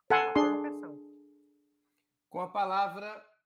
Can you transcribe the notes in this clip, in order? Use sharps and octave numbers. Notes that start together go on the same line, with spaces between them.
A4 F#5 G#5 C6
D4 G#4 C6